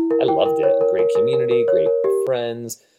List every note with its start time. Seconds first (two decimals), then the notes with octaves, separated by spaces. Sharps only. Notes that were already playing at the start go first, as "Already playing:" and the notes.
Already playing: E4
0.11 A#4
0.28 G5
0.46 A#4
0.63 C#5
0.81 A#4
0.99 A#4
1.15 A#4
1.33 A#4
1.51 A#4
1.68 C#5
1.86 A#4
2.04 G4